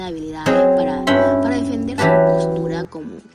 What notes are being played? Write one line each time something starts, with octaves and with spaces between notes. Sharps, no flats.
F#3 C4 G#4 C5 D#5
G2 C#4 E4 G5 B5 C6
E3 F#3 G4 B4 A5